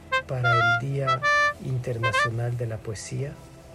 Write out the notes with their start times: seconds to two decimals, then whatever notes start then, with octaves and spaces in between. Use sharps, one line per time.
0.12 C5
0.44 F5
0.52 E5
0.60 F5
1.08 E5
1.24 D5
2.03 C5
2.13 C5
2.19 D5